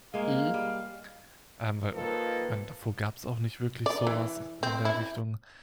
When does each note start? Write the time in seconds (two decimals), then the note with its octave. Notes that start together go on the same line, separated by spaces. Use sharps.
0.14 G#3 A#3 F5
0.54 G3
1.94 D#3 F3 A#3 A4 B4
3.86 D5
4.07 E3
4.63 C4
4.85 E4